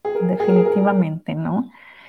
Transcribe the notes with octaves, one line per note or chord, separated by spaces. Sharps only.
G#4
A#4
G#4
A#4
G#4
A#4